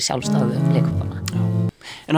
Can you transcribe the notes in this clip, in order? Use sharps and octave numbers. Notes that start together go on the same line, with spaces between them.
D3 G#3
C#3 E3
F#1 G#2
A2 F3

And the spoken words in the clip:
sjálfstæðu leikupana. En